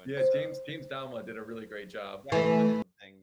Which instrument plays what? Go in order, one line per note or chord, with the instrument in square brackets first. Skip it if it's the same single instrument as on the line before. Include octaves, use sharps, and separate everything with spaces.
[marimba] C5
[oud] E3 A3 [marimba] G#5